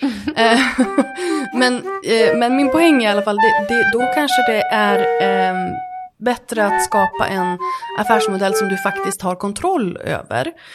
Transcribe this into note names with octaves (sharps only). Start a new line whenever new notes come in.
A4 G5
G4 G5
G4
D#4
F#4
F#4
G4
A#4 D#5
F#5
C5
G5
D5
A5
D5
G5
A#4
C5 F#5
F#5
D5
F#5
A#4
D#4
F#4 A5
A5
G4 A#5
A5
F#4 C6
A#5
G4
F#5
A#4
A4
G5
A4 G5
G4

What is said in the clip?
Mm. men, eh, men min poäng är i alla fall, det, det, då kanske det är bättre att skapa en affärsmodell som du faktiskt har kontroll över.